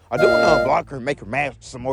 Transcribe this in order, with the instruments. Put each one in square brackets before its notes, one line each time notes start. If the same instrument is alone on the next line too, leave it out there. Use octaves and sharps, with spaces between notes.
[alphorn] A#2 [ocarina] D#5 [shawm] F5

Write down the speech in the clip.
I do want to unblock her and make her mad some more.